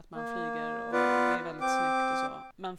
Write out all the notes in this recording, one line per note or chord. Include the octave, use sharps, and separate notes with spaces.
A#3
B3 F4 B4 D5
C4 D6